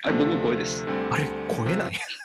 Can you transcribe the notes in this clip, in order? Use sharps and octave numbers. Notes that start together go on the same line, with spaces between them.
D2 C3 F3 A3 D4
D2 D3 G3 C4
C3 F3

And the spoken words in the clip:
あれ僕の声です。あれ、声なんや。